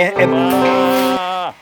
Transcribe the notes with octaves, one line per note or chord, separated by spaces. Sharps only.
C3 G3 C4 A4
D5
C4 C5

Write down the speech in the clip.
en- en- ¡Va!